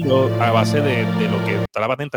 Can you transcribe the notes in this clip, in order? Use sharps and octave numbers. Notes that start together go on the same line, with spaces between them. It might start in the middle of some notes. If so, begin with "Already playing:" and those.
Already playing: A2 F3 D5
A#4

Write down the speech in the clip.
a base de, de, lo que está la patente.